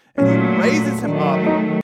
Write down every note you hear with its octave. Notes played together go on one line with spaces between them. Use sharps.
A#2 F#3 A3 C#4
D#3 F#3 A3 D4
D#4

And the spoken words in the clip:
And he raises him up